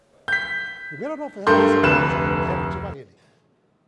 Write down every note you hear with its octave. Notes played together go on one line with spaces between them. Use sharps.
G6 B6
G2 A3 A4 A#4 C6 G6
F1 D2 B4 F#6 E7